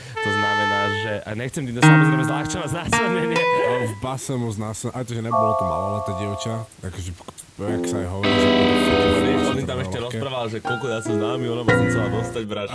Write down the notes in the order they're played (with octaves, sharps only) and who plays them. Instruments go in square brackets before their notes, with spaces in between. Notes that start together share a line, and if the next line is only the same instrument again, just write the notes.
[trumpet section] A4
[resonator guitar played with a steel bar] D#3
A#3
B4
[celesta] C5 E5 F5 A5 C#6 D6
[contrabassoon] F2
[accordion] E2 [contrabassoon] G2 [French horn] B3 [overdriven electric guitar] D#4 E5
[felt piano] G5 F6
E4 G#4
A#1 F2 B4 F6 A#6 B6